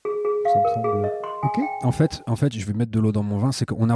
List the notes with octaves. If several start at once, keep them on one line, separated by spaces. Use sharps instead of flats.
G#4
G#4
F5
A#4
G#4
D#5
C6
G#5
G5